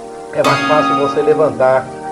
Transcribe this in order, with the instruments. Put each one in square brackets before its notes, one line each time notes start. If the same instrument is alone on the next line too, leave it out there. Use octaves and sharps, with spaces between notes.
[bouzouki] C#4 C#5 F5 [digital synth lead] D#6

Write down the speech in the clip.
é mais fácil você levantar